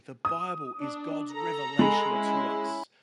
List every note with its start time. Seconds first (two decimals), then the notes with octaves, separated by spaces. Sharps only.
0.25 D#6
0.79 D4
1.32 A4 A#5
1.79 G#3 G#5 B5 F#7
2.13 C#4 E4